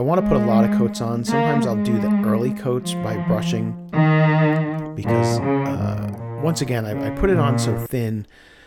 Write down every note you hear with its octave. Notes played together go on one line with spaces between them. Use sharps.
G#3
A#3
G#3
F3
D#3
A#2
C#3
G#2
A#2
C#3
A#2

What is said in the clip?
want to put a lot of coats on, sometimes I'll do the early coats by brushing because uh, once again, I, I put it on so thin